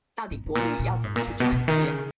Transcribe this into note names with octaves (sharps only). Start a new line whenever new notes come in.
G#2
G#2
A#2
A#2
G#2
A#2
G2
B2
B2
D#3
C#3